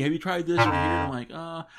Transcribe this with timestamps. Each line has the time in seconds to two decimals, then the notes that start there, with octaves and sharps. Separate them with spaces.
0.57 A#2
0.64 G#2
0.71 F2